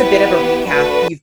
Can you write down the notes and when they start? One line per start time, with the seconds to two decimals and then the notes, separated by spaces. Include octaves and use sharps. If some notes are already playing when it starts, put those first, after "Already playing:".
Already playing: B3 E4 G4 B4
0.67 A3 D4 F#4 A4 B4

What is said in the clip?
a bit of a recap. You've